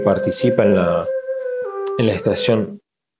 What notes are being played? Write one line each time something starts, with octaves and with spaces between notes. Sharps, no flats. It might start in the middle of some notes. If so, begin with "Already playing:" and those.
Already playing: C5
C5
B4
G4
A4
C5
B4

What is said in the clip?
participa en la, en la estación